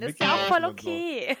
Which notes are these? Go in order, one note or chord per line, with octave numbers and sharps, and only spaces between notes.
G3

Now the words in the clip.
Nein, ist ja auch voll okay.